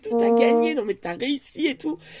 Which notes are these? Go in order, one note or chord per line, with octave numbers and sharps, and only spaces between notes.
A#3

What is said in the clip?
tout, t'as gagné, non mais t'as réussi et tout.